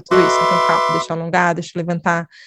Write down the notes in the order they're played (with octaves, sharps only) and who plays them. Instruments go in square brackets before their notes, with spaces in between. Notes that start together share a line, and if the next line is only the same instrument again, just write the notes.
[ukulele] F#4 A4 D#5 [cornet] B4 [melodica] E5 C6 D6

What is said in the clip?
tudo isso. Então, calma, deixa eu alongar, deixa eu levantar,